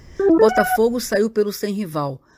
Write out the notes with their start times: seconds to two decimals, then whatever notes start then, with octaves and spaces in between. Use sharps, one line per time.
0.19 G4
0.29 E4
0.39 A4
0.49 F#5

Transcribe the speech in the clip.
Botafogo saiu pelo sem rival,